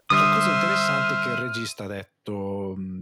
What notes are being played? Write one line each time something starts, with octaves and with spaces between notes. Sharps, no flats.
D3 G3 C5 E5 D#6 F6